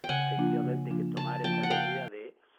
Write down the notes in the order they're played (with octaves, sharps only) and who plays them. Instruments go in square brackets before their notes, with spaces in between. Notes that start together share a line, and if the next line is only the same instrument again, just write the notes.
[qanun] G5
[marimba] C#3 [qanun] F#5 G#5
[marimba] F3 A#3 D4 F4
C#3
F3 A#3 D4 F4
[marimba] C#3 [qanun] A5
[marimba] F3 A#3 D4 F4 [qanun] G5 A5
[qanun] F#5
[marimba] C#3 [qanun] F5 G5